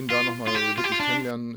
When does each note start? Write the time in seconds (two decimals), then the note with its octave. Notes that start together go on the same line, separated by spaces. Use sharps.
0.10 F4
0.48 F4
0.55 G4
0.78 F4
0.84 G4
0.92 F4
1.00 D4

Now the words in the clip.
ihn da nochmal wirklich kennenlernen